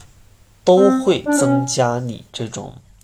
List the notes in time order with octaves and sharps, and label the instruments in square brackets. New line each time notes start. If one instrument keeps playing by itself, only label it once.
[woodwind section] C4
D4
C#4